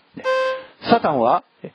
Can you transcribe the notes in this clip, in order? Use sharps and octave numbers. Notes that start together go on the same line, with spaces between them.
C5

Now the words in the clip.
ねサタンは、